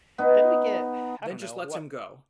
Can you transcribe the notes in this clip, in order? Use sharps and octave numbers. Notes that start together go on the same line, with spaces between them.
B3 D#4